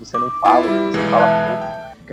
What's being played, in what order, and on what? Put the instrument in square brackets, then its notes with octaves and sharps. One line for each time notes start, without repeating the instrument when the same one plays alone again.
[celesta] D6
[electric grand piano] B3 E4 F4
G3 E4
B1 E3 G#3
[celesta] E5 A5 F#6
[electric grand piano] G5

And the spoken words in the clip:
você não fala, ou que você fala pouco, que